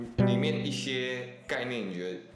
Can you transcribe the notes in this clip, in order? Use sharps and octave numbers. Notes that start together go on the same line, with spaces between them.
B2 G3